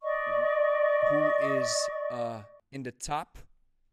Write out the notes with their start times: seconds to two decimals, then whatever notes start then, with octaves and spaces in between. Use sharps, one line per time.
0.03 D5 D#5 C#6